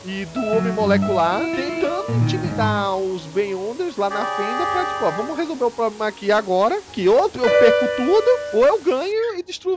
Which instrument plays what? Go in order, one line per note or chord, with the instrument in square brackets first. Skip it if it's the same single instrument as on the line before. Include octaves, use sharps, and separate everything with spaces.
[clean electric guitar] E5
F#3
G2
E5
E4
F4
E4
D5
A#2
D#3
G#2
C6
[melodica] G4 G#4 D5
[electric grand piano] B4 D5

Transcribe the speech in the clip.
E do Homem Molecular, tentando intimidar os Beyonders lá na fenda pra, tipo, ó, vamos resolver o problema aqui agora, que ou eu perco tudo, ou eu ganho e destruo